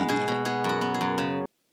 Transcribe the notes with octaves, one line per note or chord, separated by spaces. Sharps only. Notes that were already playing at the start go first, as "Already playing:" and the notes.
Already playing: G#3 B3 B4
B2 G#4
B2
B3 G#4
F#2 F#4
B3
G#4
F#2
C#3